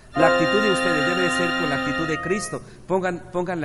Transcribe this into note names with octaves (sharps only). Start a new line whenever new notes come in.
C4 F4 C5 D#5 F6 A6 A#6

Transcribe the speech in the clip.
La actitud de ustedes debe de ser con la actitud de Cristo. Pongan,